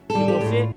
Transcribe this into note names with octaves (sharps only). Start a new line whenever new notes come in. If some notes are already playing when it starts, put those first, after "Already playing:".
A4
G3
G4
A2
F4